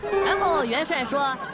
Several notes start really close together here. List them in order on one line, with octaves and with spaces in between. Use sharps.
G#4 D#5 G4 A5 C#6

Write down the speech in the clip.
然后元帅说，